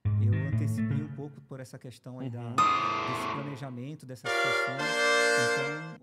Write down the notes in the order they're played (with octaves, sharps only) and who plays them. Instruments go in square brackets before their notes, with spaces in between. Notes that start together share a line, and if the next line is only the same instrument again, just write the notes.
[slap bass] G#2
D#3
A2
A3
C#3
[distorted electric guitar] A2 C5 [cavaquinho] D#6
[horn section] C#4 F4 G4 A#4 D5 F5
A#3 D4 C5